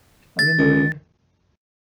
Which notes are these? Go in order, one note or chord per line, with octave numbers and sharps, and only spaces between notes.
A6
C#2